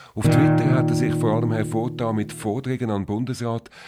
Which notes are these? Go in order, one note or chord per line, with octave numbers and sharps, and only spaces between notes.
A#2 D#3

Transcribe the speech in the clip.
Auf Twitter hat er sich vor allem hervorgetan mit Forderungen an den Bundesrat,